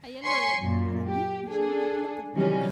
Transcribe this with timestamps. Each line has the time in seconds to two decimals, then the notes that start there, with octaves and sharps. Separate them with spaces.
0.24 C#5 G#5 C6 C#6 B6 C#7
0.59 F#2 A#2
1.06 G4
1.50 D4 G#4 A4
2.33 C3 D#3 E3 F#3 G3 C#4